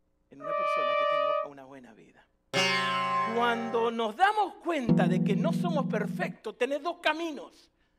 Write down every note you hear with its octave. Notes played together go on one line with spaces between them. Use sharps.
D5 D#5
C3 F#3
E3 F#3 A#3